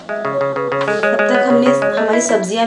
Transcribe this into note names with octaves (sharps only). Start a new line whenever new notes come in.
G#3 E5
C#3
C#5
C#3
C#3 B4
C#3 C#5
G#3 A4
G#3 C#5
G#3
B3
C#3
C#3
G#3
C#5
A3 D#5
E4
E5
E4